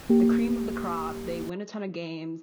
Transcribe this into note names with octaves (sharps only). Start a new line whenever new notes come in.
A#3 G4